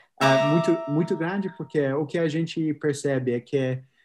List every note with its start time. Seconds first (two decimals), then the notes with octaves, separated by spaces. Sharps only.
0.21 E5 A#5 D6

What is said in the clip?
é, muito, muito grande, porque o que a gente percebe é que,